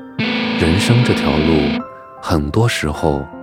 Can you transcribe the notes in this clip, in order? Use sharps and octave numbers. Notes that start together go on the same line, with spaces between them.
A3 B3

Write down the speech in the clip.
人生这条路，很多时候